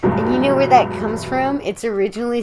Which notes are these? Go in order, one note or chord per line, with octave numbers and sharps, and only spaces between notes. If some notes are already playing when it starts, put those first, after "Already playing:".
B1 E2 G2 F#3 G#3 A3